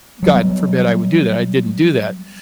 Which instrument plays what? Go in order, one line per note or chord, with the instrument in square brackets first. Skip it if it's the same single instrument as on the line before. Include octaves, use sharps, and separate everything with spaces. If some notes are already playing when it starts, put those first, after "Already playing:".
[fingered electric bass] F#3 G3 B3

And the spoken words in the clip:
God forbid I would do that. I didn't do that,